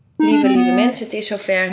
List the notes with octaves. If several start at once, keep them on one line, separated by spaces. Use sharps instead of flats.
D#4
D4
C4
B3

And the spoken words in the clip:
Lieve, lieve mensen, het is zover.